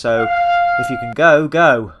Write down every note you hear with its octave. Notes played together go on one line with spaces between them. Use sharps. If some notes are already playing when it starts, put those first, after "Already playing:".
F5